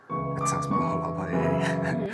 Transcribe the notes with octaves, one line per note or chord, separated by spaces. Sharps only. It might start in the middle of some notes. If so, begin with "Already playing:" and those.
C#2 C#3 E3 C#6
D6
G2 E3 C#6
F#2 C#3 E3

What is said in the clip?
että saanko mä laulaa vai ei. Mm.